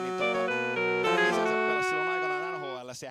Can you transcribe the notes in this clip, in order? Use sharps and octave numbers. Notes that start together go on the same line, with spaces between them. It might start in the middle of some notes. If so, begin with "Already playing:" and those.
Already playing: F#3
A#3 D5
C#5
B2 B4
F#3 A#4
F3 A4
G#4
A3 G4
F#4